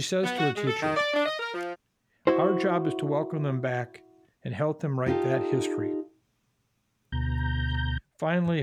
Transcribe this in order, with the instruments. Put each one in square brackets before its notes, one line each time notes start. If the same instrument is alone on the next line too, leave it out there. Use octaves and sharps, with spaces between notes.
[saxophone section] B3
F#4
G#3
A4
D#3
D5
D4
D#5
A#4
F3
[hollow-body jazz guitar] E4 F#4 C5
[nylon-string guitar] D#4 F4 G4 A4
[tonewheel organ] D2 B2 A#5 G6